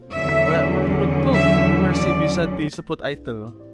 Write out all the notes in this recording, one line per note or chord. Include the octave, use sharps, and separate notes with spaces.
E2 D3 F#3 C#4 E5
E5
D5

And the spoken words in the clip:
Lek menurutku masih bisa disebut idol.